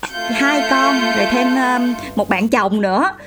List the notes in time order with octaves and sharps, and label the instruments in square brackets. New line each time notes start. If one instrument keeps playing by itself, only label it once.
[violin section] A3 F4 F5 G6 C#7